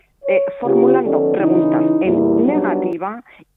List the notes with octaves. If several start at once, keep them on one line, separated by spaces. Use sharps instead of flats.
C#5
C#3 B3 F4 G4
D#3 F#3 B3 C#4 A4 D5
C#3 E3 D#4 E4
E2 A#2 G3 A#3 E4
F#3 G3 B3 D4 D#4 G#4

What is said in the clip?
eh, formulando preguntas en negativa